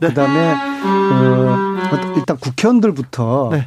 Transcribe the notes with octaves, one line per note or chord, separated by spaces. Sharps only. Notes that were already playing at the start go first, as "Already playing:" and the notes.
C#4
G3
G3
F#3